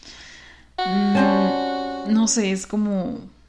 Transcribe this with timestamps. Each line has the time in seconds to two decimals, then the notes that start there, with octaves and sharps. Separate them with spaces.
0.79 F#4
1.15 G3 C4 C#4 A5